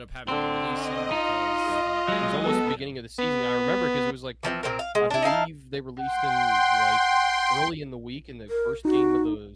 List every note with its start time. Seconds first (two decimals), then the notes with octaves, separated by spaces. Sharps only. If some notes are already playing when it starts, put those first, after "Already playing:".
0.28 D3 C4
0.71 D#5
1.12 D#4 F4
2.08 F#3 G#3
2.43 B3 A4
3.18 B3
4.43 E3 F3 G#3 C4
4.63 A#2 G#3 C4 A#4
4.79 F5
4.95 G#3
5.10 D4 E4
5.22 D#4 E4 F5 A5
5.99 F#5 G5 C6
8.49 A#4
8.85 D#4 F#4